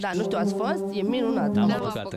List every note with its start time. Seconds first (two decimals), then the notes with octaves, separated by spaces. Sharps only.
0.13 F3
0.23 G3
0.34 G#3
0.44 G3
1.07 C#4
1.24 C4
1.39 G#3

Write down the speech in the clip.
da, nu știu, ați fost? E minunat. N-am N-am apucat apucat.